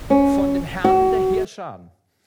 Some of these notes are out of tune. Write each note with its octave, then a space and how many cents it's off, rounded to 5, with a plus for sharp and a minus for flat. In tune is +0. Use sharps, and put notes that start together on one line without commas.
C#4 +10
F#4 +30